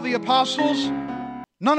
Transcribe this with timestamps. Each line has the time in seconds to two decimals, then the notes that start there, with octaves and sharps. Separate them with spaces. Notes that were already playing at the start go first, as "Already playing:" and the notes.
Already playing: E3
0.09 G#3
0.34 C4
0.58 C#3 C#4
0.83 C#2
1.08 B3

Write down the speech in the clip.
the apostles. None